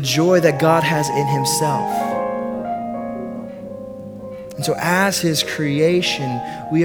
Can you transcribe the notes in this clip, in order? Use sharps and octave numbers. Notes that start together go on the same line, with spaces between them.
C#3 D#5
F5
C4 D#5
C#5
C#3 G5
G#5
C#3 A#5
A#5
D#3 G#5
A#5
C#2 G#5
G#5
D#3 A#5
D#3
A#5
G#3 G#5
G5
A#2 F5
C#5
A#1 C5
A#2
A#1 D#5
F5
A#2 D#5
C4 C#5
G3
C4 C#5
G#2 C#5
C5
C4
G#1
G2 C5
G2
D#5
G3 F5
G5
G3 F5
A#4
G2 C5
C5
D#3
D#5
A#4
G3 C5
A#4
G#1 C5
C5
A#3 C#5
D#5
D#3 G#5
G#5
A#3 G5
D#3
F5